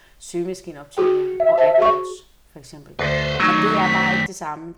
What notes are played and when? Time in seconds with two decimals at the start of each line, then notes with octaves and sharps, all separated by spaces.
0.97 F#4 G#4 G5
1.40 E5
1.57 C5 A5
1.78 F#4 G#4 C#6
2.99 D2 B4 C5
3.40 D#3 F#3 A3 D#4
3.83 C4 B6